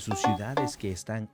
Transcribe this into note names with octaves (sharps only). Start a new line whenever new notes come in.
G4
D4 F#4
D4 F#4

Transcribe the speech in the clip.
sus ciudades que están